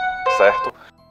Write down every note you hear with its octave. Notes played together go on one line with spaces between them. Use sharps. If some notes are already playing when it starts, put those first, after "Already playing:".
Already playing: F#5
C5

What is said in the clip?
certo?